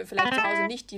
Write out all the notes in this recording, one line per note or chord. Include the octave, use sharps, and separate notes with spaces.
F#4
B3
C4
A4
E4